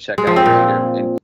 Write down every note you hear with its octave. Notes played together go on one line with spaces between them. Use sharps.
G#3
F3
C4
A#2